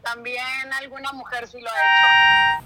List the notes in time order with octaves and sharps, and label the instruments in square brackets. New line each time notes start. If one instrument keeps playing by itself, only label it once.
[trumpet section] G5 A#5